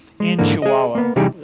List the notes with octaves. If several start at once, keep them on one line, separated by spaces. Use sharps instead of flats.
G#3
G#2 D3 E3 A#3
G#4 D#5
A#3 B3
C3 E3 G3 D#4 G4 G#4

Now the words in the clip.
in Chihuahua.